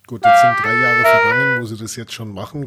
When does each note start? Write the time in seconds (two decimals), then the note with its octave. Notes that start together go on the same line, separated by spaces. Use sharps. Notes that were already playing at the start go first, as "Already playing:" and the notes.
0.24 G4 F5
0.64 A4
1.04 A#4 E5
1.31 B4